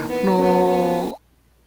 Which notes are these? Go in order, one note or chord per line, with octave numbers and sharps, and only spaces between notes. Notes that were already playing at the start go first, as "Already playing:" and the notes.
Already playing: E3 A#3 D#4
B3
F#3 B3 C#4 F#4 A#4
B3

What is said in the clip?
no